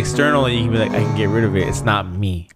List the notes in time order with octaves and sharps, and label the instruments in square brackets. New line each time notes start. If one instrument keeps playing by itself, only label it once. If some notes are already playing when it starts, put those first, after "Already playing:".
Already playing: [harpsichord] B2 [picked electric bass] D3
[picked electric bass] B3
D2
B3
[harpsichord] A#2 [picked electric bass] G3
[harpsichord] G#2
[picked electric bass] D3
[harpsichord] A2
[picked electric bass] F#2
C#3
[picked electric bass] G#1 [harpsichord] A#2